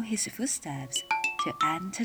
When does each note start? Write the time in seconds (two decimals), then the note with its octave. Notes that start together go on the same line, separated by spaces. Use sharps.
0.96 F#7
1.11 A5
1.24 E7
1.39 D6
1.61 E6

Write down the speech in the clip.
his footsteps to enter